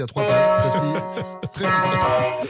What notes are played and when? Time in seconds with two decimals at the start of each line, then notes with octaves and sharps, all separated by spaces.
0.17 G#3
0.28 F#3
1.63 F#3
1.82 F#3
2.02 B2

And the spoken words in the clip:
y a trois pages. Ça se lit très sympa aussi.